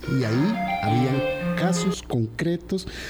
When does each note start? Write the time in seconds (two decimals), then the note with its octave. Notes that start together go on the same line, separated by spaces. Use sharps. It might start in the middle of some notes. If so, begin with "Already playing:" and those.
0.04 A#4
0.21 D#2
0.36 F#3
0.54 F5
0.68 G5
0.88 D3
1.13 C5
1.41 F3
1.76 G#4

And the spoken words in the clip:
Y ahí habían casos concretos